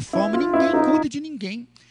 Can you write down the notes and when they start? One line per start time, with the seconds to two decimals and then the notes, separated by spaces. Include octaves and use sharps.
0.13 E4
0.33 F4
0.53 E4
0.73 D#4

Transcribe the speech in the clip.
forma, ninguém cuida de ninguém.